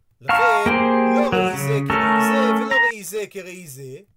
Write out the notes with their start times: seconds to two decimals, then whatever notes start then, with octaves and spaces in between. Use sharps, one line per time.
0.29 F5 A5 A#5 C#6 F6
0.66 A#3 G4 G#4 C5
1.32 F#3
1.53 C#3
1.90 A3 C#4 A4 A#4
2.71 A#5